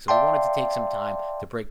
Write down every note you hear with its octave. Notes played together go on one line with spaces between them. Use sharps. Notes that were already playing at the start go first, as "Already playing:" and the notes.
D5 E5 F5 G5 A5 C6